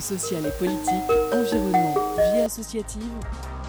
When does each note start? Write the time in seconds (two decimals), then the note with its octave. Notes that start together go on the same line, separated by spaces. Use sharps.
0.23 A#4
0.44 C#5
0.67 D#4
0.87 F#5
1.09 A#4
1.32 C#5
1.52 D#4
1.74 F#5
1.96 G#4
2.18 D#5